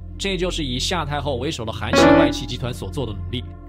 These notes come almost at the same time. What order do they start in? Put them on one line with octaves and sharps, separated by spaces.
C#4 E3 D4